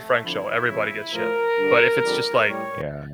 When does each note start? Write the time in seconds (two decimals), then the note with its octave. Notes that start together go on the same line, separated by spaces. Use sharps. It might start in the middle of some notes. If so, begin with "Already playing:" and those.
Already playing: A3
0.23 F2 D3 F3 E4
0.68 E2 C#3 F3
1.13 A2 F3 A#4
1.58 G2 D3 G3
2.02 F2 D3 G3
2.46 A2 G3 C#5